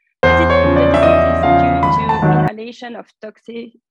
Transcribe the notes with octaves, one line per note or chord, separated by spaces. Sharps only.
E2 C5
C#5
C#3 F3
D5
E5
E2 D#5
C#3 F3 F5
G#1 B5
A5
G#2 D#3 F#3